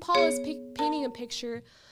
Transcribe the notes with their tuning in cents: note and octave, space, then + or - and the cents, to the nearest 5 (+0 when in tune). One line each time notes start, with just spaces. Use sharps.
B3 +0 G#4 +0 C#5 +0
A#4 +0 A5 +40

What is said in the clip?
Paul is p- painting a picture